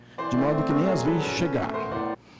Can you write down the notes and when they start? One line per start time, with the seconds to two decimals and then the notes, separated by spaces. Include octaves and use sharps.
0.18 E3 C5 D5
0.36 A3
0.53 C4
0.70 A3 G#4 A#4
0.87 F#3 G#4 A#4
1.05 F#3 A4 B4
1.22 C#4 A4 B4
1.39 C#4
1.57 A3
1.74 B3 A#4 C5
1.91 A2 C5 D5